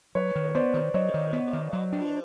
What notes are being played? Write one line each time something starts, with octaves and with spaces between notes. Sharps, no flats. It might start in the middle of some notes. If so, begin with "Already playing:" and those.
F#3 B4 C#5
D#3
B3 C5 D5
D#3
F#3 C#5 D#5
D#3
B3
D#3
F#3
D4